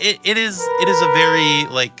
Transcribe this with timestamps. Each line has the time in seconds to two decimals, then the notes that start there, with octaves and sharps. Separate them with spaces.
0.60 A#4 B4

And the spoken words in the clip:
it, it is it is a very like